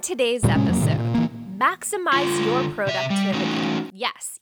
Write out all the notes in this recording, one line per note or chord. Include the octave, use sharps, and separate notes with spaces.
D2 A#2 G3
A2 C3 G#3 C#4
F2 F#3 A#3
A2 C3 D#3
A#2
E3 A#3
D3 F4
C3 E5
G3
E3 A3 C#4 D#4 F#4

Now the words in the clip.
today's episode, maximize your productivity. Yes,